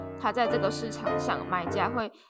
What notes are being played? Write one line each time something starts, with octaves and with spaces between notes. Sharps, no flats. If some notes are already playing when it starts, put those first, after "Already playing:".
Already playing: F#2 D#3 E5
F2 D3 D5
F2 D3 D#5
G2 D#3